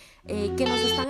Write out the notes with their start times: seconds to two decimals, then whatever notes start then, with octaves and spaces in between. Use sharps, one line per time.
0.22 F2 F#4
0.66 A4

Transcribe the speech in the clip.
eh, que nos están